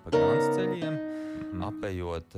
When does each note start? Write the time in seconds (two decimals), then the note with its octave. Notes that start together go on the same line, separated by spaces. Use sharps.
0.12 C#3 B3 D#4 A#4 D5
0.82 D#4